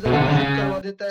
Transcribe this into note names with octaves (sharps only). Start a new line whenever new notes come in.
B2
D3
C3
D3
C#3